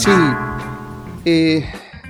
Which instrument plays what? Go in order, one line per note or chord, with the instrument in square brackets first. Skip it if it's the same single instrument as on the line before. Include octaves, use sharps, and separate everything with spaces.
[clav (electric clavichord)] B2 D3 G#3 A3 D4 E4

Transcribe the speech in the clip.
Sí. Eh,